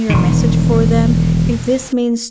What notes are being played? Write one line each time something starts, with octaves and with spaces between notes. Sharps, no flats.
E1 D#3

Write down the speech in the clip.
your message for them, if this means